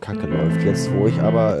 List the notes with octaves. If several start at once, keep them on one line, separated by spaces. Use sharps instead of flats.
A3
E3 C4
A3
C3
C3
E3
A3